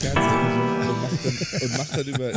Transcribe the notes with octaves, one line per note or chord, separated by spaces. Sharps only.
E3 G3 A#3 B3 E4